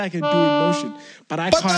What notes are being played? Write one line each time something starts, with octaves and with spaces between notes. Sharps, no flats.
D4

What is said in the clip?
I can do in motion. But I But can't.